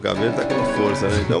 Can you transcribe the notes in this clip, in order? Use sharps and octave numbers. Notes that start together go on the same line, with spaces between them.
D3 G3 C#4 E4
C#3 G3 B3 E4 C#5
B4
C#5
G4
C#3 G3 C#4
F#3